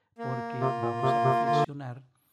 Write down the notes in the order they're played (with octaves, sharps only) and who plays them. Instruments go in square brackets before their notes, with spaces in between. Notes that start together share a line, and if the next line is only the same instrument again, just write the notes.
[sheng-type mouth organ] A#3
[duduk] C3 [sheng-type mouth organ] F4
[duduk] A#2
[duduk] C3 [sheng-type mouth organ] A#3
[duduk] C3
[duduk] D3 [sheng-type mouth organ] F4